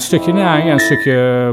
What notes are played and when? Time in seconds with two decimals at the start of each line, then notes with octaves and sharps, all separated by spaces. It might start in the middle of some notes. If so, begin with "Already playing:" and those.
0.11 F2 E4
0.78 A6 A#6